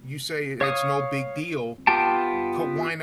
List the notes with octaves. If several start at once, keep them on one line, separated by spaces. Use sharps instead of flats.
C#5 F5 D#6
B3 F4 G4 G5 A5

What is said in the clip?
you say it's no big deal could wind